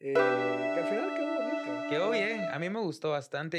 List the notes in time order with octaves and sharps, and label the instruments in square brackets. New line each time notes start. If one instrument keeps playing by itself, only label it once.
[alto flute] D4 [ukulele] G4 B4 [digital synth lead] E5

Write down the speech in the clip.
Eh, que al final quedó bonito. Quedó bien, a mí me gustó bastante.